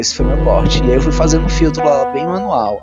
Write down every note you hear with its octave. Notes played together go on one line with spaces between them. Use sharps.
G1 D#3 F3 B3
B4 F#5